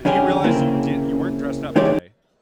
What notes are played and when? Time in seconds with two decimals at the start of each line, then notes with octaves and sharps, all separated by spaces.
0.05 F2 D3 C#4 G4 G#4
0.44 C#3 A#3 C4 E4
1.76 E3 G#3 D#4 G4 C#5 D5